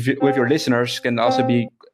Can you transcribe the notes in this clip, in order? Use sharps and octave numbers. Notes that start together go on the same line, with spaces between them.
C4
C4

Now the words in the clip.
with your listeners can also be